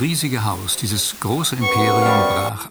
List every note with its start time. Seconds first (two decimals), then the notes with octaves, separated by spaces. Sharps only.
1.62 F#2 C3 B3 C#6
2.02 G3 F5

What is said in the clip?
riesige Haus, dieses große Imperium brach